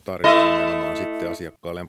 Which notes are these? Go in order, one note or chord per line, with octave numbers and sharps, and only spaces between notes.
A3 E4 D#5